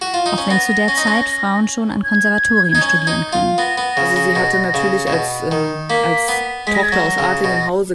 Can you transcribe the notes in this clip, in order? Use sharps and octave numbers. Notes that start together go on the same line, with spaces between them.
F#4
F4
D#4
C#4
B3 A#6
C#4
D#4
C#4
G#6
D#4
C#4
D#4
F4
B3 A#6
B3
C#3
C#3
B2
C#3
C#3
B2
D#3
A#3 B6
B3
G#3 B6
A#6
G#6
F#3 A#6
C#3
B2